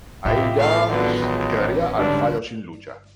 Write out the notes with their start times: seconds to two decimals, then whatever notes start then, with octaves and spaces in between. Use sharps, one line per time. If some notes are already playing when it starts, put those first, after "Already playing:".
0.25 A1 D#2 F4 G4 E5
0.56 E2 A3 F5
0.89 D3 D#3 F#3 B3 F4 B4
1.20 C#2
1.62 C#4
1.99 G#2 D3 G3 D4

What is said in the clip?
Ahí ya quedaría al fallo sin lucha